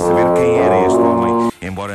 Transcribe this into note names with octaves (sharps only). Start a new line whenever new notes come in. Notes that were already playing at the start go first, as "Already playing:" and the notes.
Already playing: F2
F#2
A#2